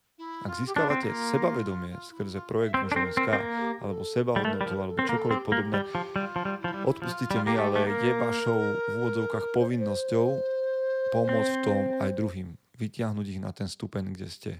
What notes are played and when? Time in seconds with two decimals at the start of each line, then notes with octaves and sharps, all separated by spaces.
0.18 E4
0.46 F4
0.66 G4
0.75 D4 F4
0.90 C4
1.03 A#3 F4
1.89 F4
2.11 E4
2.32 F4
2.53 E5
2.74 C4 C5
2.83 A#4
2.92 D4 A4
2.96 C4
3.01 A#4
3.17 C4
3.33 C4
3.39 A#3
3.60 G4
3.79 G4
3.88 A4
4.36 G3
4.45 A3 A#4
4.61 G3
4.66 F3
4.88 A4
4.99 C4 A#4
5.09 A#3
5.13 A4
5.30 C4 G4
5.52 A#3
5.74 G3
5.95 F3
6.16 G3 F4
6.36 F3
6.45 G3
6.59 E4
6.64 F3
6.74 G3
7.02 F3 F4
7.31 G3 F4
7.44 A#3 G4
7.58 A3
7.76 A3
7.87 A#3 A#4
9.58 C5
9.68 D5
9.79 C5
11.29 C4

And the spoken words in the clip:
Ak získavate sebavedomie skrze projekt mužom SK, alebo sebahodnotu, alebo čokoľvek podobné, odpustite mi, ale je vašou v úvodzovkách povinnosťou pomôcť v tom aj druhým vytiahnuť ich na ten stupeň, kde ste.